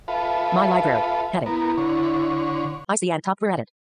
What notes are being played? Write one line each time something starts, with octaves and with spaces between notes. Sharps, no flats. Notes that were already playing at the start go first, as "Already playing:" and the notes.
F4 A4 B4 E5
B3 E4 A#4
D3 C#5